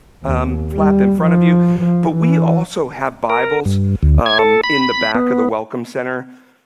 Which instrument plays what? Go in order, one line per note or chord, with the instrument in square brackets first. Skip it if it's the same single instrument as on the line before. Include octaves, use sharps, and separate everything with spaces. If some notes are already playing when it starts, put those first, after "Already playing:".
[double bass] D#2
G3
F3
F3
E3
[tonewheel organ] A#4
G2
D2
G#6
A4
B5
B3